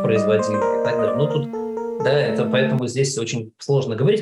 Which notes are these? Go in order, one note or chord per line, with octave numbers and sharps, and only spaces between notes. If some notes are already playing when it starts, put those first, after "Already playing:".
Already playing: G3 D5
D#5
A#3 C5
C5
A#4
A#4
D#5
D5
A#4
A4
A#4
A4
A3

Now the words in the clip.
производимые и так далее. Ну, тут, да, это поэтому здесь очень сложно говорить.